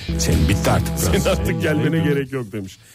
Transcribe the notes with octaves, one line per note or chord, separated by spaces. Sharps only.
C#2 E3